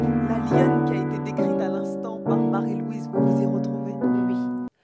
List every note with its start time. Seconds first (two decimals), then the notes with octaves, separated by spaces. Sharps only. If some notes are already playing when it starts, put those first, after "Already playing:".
Already playing: E2 D3 A#3 E4
0.51 D3 F#3 B3 E4
1.38 E3 G3 C#4
2.26 D3 A#3 E4 A#4
3.13 C#3 G3 A#3 C#4 G4
4.01 B2 F#3 B3